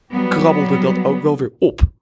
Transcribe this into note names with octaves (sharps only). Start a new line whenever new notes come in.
F#3 G3 B3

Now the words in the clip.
krabbelde dat ook wel weer op.